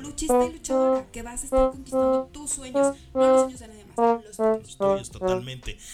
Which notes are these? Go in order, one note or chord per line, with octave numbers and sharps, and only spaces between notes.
B3
C4
C4
C4
C#4
C4
A#3
A3
G3
F#3